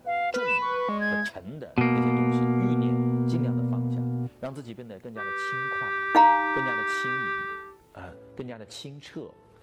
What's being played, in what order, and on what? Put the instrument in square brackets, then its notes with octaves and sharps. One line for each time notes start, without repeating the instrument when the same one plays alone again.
[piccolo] F5
[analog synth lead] B4 [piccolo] F6
[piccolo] E7
C#6
[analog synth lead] G#3
[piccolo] G#6
[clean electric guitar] B2 A#3
[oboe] G4
[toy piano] D#4 F5 A#5